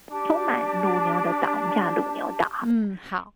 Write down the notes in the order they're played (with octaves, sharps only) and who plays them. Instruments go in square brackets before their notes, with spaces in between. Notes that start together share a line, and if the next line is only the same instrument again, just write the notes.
[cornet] D4 [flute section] G4 D6 [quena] A5